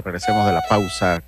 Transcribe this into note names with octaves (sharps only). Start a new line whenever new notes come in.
F#5
E5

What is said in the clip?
regresemos de la pausa